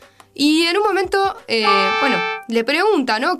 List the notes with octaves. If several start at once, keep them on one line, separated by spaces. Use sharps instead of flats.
A4 G5 G#5 D6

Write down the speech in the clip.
Y en un momento, eh, bueno, le pregunta, ¿no?